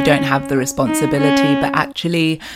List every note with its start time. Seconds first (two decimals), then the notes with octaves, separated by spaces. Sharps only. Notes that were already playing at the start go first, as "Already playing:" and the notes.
Already playing: C#4
0.87 D#4
1.17 C#4